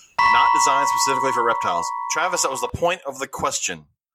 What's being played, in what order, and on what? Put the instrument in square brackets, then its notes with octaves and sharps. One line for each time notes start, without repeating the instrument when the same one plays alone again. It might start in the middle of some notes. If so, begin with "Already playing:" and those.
[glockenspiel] A#5 B5 C#6 B6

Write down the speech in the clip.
"Not designed specifically for reptiles." Travis, that was the point of the question.